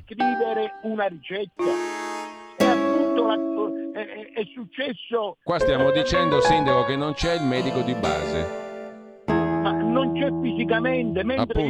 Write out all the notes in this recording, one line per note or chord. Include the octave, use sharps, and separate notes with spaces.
G4
A3 D#4 F4 G#4
C#4 E4 C#5
C5
C5
C#5
B4
G#5
C#5
F4 G5
E3 F3 A3 D5
G4 B4 F5
E2 G#4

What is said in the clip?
scrivere una ricetta? E appunto la, è, è, successo. Qua stiamo dicendo, Sindaco, che non c'è il medico di base. Ma non c'è fisicamente, mentre appunto.